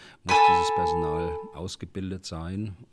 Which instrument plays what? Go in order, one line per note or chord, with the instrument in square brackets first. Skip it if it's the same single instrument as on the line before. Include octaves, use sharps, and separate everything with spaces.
[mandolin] A4 G#5 B5